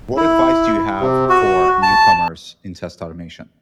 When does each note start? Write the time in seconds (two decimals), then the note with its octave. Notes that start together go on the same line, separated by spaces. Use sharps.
0.17 E4
1.00 C3
1.30 F#4
1.82 A5